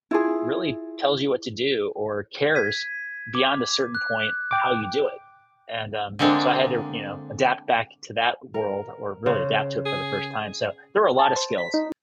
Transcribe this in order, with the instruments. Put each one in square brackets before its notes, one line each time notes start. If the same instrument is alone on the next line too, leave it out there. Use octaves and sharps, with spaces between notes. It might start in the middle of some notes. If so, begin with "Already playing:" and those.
[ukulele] E4 F4 G#4
[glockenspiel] G#6 B6 D#7
D6
F#6
[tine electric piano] G5 D6
[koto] D3 G#3 A#3 C4 D4
[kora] A#4
C#3 C5
[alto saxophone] G#4
[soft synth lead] A5
C5
B6
D#4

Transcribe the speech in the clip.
really tells you what to do or cares beyond a certain point how you do it and um, so I had to, you know, adapt back to that world, or really adapt to it for the first time. So there were a lot of skills